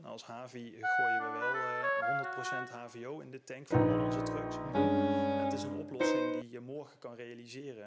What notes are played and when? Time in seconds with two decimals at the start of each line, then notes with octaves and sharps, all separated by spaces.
0.84 F#5
1.20 D4
1.41 B4
1.54 A4
1.83 C#5
2.02 F5
2.24 F#4
2.45 F#4
3.70 A#1 D#4 B4
4.74 G2 G#3 C#4
6.00 D#4 B4 C5 C#7